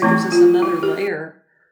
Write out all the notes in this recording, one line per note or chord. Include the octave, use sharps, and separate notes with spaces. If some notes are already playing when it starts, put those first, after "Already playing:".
E3 A3 C4 E4
F4
E4
G4